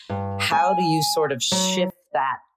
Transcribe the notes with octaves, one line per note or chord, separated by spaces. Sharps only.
G2
G#5
F#3